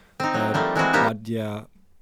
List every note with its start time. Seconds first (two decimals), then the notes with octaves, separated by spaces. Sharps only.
0.20 C4 D#4
0.34 F#3
0.54 F3 G3 A3 A#3
0.75 E3 G#3 C4 F#4
0.93 G3 A#3 B3 G4 C5